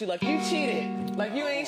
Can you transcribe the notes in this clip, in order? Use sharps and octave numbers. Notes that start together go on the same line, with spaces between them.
G3 A#3 F#4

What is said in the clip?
you like you cheated, like you ain't